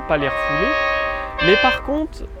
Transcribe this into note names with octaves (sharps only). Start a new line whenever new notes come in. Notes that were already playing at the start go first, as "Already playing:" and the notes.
Already playing: C4 D#4 G4
C#5 D#5
C5 D5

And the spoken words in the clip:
pas les refouler. Mais par contre,